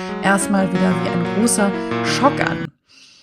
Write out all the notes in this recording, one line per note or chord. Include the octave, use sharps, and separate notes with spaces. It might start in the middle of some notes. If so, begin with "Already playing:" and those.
Already playing: F#3
G#3
E4
C#4
A#3
F#3
A#2
A#3
F#3
A#3
A#3
E4
A#2
D#3
D#3
E3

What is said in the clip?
erstmal wieder wie ein großer Schock an.